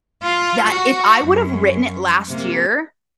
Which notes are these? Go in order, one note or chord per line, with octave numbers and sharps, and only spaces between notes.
F4
F#4
F#2
C3 A#3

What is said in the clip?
that if I would have written it last year,